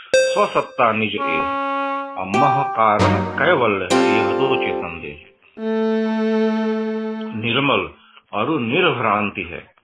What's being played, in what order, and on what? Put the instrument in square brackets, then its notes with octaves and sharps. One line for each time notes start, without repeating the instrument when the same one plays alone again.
[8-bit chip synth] C5
[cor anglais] C#4
[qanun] G4
[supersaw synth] G2 F#3 A#3 D#4
[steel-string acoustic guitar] G3 C4 F4 A4
[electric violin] A3 A4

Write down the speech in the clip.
स्वसत्ता निज एक मह कारण कैवल्य है, यह दो चेतन देह निर्मल और निर्भ्रांति है।